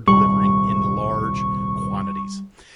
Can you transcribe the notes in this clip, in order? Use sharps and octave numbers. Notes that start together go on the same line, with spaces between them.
D#1 C2 G3 C#6